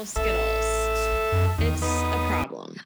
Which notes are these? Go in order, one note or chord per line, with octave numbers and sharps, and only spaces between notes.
A1 A4 E5
F#2
E2 D#3
B3 D#4